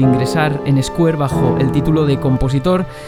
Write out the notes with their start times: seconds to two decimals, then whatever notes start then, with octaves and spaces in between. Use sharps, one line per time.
0.01 G3 C4 F4 G#4 E5
1.30 E2 E3 A#3 E4 G#4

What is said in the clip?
ingresar en Square bajo el título de compositor,